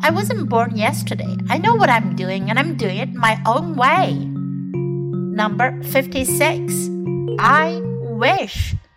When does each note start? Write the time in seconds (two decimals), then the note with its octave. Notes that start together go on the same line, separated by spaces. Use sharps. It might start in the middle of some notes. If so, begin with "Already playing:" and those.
Already playing: F#3
0.09 A#2 G#3
0.48 F#3
0.87 A#2
1.26 F#3
1.64 C#3 A#3
2.03 F#3
2.42 C#3
2.80 F#3
3.19 C#3
3.58 F#3
3.97 C#3 C#4
4.36 F#3
4.74 C#3 F4
5.13 F#3
5.52 C#3
5.90 F#3
6.28 C#3 F4
6.68 F#3
7.06 C#3 F4
7.28 A#4
7.32 G#4
7.46 F#3
7.58 A#4
7.85 C3